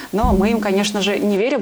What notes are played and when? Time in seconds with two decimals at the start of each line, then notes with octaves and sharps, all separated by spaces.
0.23 G#3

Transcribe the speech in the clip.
Но мы им, конечно же, не верим.